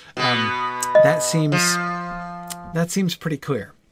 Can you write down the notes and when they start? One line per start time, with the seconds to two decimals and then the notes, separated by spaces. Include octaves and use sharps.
0.17 B2 B3
0.95 D#5
1.52 F3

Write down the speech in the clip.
Um, that seems that seems pretty clear.